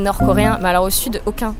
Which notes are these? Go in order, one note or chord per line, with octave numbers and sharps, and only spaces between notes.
A#1 A#2 G3 C4 F5
F5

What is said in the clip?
nord-coréen, mais alors au sud, aucun.